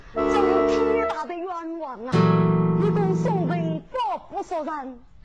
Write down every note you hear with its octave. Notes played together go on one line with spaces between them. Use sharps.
D2 A#4 E5
A#2 E3 F#3 G3 A3